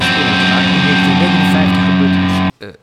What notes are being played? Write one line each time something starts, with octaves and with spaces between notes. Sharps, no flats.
F#2 C4